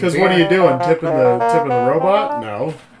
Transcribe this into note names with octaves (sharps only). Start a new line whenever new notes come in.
F#3
G3
F3
F3
E3
D#3
F#3
A#3
B3
C4
C#4
D4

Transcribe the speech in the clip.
Because what are you doing? Tipping the tipping the robot? No,